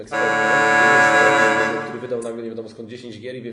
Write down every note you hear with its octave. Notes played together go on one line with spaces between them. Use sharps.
A2 D3 C#5